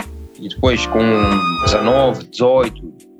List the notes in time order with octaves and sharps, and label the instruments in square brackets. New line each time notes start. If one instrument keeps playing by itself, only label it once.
[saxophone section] F3 D4
[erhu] D#6
[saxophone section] A2 C3 B3